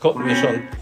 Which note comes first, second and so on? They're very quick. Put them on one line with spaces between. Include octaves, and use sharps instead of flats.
B2 A#3 C4 C#4